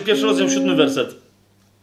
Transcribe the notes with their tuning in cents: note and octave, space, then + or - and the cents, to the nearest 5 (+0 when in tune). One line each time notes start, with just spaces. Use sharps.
C#4 -40